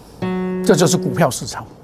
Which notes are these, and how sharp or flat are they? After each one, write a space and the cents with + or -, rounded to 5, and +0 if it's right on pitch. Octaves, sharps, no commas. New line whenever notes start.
F#3 -10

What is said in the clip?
这就是股票市场